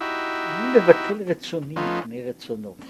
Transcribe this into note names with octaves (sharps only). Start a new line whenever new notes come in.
D#4 E4 F#4 G4 E5
F3 A3 B3 C#4 D#4 F4